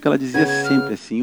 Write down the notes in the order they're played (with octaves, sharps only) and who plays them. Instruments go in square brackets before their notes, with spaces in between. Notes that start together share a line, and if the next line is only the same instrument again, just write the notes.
[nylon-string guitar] C#3 B3 B4 [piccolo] G#6
[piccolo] G#6
F6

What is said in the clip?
que ela dizia sempre assim: